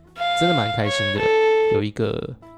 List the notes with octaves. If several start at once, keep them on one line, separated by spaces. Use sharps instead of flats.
F5
C#5
A4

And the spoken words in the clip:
真的蛮开心的。有一个